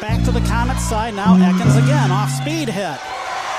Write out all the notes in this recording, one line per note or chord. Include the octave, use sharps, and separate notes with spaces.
A#1
F#3
C#3 G#3 B3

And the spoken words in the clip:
Back to the Comet side. Now Ekins again. Off speed hit.